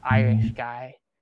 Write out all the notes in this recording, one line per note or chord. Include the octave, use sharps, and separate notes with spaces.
A2